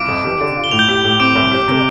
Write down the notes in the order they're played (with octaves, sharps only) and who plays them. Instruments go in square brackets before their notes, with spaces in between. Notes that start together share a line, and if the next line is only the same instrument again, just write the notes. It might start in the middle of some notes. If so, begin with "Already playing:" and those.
Already playing: [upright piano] C2 F4 [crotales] D6 D7
[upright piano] F2
G4
D3
F4
[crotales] G7
[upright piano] A2 [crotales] F7
[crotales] G6 G7
[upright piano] G4
A2
[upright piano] C4 [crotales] D6 D7
[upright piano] C2
G4
C3